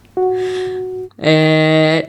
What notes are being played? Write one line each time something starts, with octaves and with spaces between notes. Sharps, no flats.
F#4